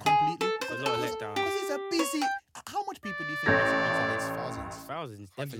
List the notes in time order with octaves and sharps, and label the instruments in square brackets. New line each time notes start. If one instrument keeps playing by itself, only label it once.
[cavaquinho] G#4
A4
C5
A4
G4
C#5
G5
[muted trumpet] D5
[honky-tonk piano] A1 A4 A#6 [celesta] C#5 G6 G#6